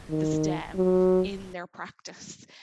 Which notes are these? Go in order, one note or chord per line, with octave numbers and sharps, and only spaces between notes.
D#3
F#3